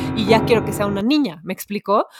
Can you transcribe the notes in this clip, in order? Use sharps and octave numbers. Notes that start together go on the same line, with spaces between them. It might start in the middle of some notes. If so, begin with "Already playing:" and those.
Already playing: G1 F2 C3 D#3
G1 F2 C3 D#3 G#3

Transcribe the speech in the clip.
y ya quiero que sea una niña, ¿me explico?